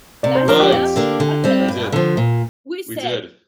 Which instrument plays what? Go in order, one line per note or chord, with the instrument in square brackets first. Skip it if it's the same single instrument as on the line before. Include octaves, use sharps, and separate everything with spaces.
[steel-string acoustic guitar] C3 [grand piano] D5
[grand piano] C5
[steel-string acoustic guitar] F3 D4 [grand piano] A#4
[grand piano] G4
[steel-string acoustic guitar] F2 [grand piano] G4
[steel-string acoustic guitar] D3 A#3 D4
D3
G3 C4
G2
D3 F3
A#2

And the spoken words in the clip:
last Right, year, we Barcelona. did. We We said did.